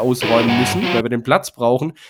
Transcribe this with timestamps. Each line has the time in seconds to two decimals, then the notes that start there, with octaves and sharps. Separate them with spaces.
0.22 D#4 E4 G#4 B4
0.48 G2 G3 F#5
0.83 F#3 F4